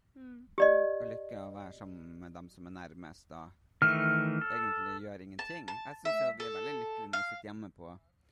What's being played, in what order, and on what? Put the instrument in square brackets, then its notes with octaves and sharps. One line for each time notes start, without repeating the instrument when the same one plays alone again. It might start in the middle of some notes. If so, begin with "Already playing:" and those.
[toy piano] G4 D5 D#5
[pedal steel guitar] D#3 E3 A3 [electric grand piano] F6
[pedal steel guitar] A4
[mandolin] A5
A5
E5
A4
F5